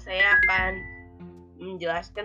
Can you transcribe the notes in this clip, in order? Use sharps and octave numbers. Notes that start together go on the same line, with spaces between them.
B6
G#6
C7
B6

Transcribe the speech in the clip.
saya akan menjelaskan